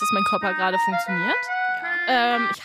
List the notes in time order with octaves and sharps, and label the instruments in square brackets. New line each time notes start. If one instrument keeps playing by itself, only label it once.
[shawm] D#6
D#4
A#5
F5
B4
F#5
F4
G4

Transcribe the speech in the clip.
dass mein Körper gerade funktioniert. Ja. Ähm, ich